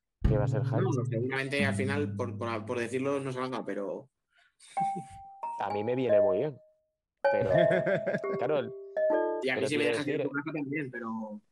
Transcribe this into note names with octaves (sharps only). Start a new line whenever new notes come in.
A#2 C#3
G#2 G3 G#3
G5
A#5
G#5
D#5
C#5 G#5
D#5 E5
G4
D#5
D#4 F4 A4 D5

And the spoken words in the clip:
que va a ser Jaén? No, seguramente al final, por, decirlo, no se va pero... a mí me viene muy bien, pero claro... Y a mí sí me deja decir, también, pero...